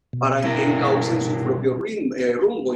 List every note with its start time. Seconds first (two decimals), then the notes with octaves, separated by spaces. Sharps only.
0.13 B2
0.44 G2 E4 A#4